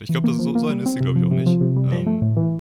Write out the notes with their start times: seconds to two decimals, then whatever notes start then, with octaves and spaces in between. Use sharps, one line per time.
0.09 E3
0.24 A#3
0.39 F3
0.55 A#3
0.70 G3
0.86 C4
1.00 C3
1.15 F3
1.31 C3
1.46 F3
1.61 C3
1.76 G3
1.92 F3
2.06 A3
2.22 A2
2.36 E3